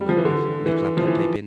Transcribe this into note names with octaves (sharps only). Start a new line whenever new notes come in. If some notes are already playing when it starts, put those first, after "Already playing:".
G3
F3
E3
D3
E3
F3
E3